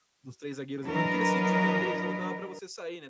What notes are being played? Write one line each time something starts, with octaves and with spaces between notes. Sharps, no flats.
E3 F#3 D4 A#4 B4 D#5